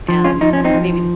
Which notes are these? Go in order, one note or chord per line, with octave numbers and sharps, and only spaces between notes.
F3
C#4 F4
F3 D#4
C#4
C4 D#4
F3